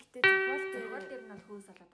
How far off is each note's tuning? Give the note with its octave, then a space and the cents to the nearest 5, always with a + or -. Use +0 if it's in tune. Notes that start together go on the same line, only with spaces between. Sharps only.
G4 -40